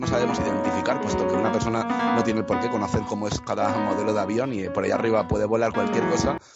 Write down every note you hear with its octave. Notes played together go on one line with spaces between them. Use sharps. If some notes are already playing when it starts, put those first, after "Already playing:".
E3
G#3
A#3
B3
C#4
D#4
C#4
B3
D#4
C#4
B3
G#3
F#3
C#4
B3
A#3
A#3
B3
A#3
B3
C#4
B3
C#4
B3
D#4
C#4
C#4
C#4
B3
A#3
G#3
F#3
E3
B2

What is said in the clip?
no sabemos identificar, puesto que una persona no tiene por qué conocer cómo es cada modelo de avión y por ahí arriba puede volar cualquier cosa.